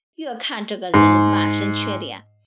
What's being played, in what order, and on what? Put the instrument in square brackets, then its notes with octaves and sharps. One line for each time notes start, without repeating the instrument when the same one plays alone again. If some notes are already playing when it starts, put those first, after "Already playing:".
[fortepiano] G#2